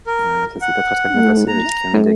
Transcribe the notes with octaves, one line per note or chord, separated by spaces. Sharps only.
A#4
F#5
A#5